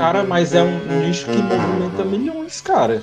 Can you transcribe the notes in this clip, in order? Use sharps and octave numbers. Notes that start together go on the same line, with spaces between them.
C3
C#3
C#3
A#2
A#2
G#2
G2
G2